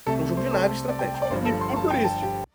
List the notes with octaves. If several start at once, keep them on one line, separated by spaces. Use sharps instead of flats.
C2 C3 A3 A4
C5
A4
A4
D5
G5
G5
D5
G1 G2 F3 C5
A4
C6
A5
G5
A5
G4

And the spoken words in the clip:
É um jogo de nave estratégico. E futurístico.